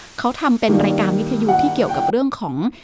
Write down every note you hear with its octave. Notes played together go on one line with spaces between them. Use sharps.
G2 D#3 G3 A#3
F#5
G5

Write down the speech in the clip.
เขาทำเป็นรายการวิทยุที่เกี่ยวกับเรื่องของ